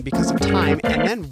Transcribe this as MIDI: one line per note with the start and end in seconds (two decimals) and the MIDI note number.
0.12 0.38 53
0.12 0.38 57
0.12 0.38 58
0.12 0.38 61
0.41 0.74 42
0.41 0.74 55
0.41 0.74 61
0.41 0.74 68
0.41 0.74 70
0.41 0.74 78
0.83 1.07 57
0.83 1.07 58
0.83 1.07 71
0.83 1.07 72
0.83 1.07 74
0.83 1.07 77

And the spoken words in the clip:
because of time and then